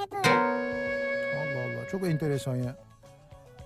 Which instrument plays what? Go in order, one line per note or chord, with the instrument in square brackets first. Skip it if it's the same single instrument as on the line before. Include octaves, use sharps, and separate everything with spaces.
[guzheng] B3 A#4 C5 [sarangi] C#5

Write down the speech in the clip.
hep öyle. Allah Allah çok enteresan ya.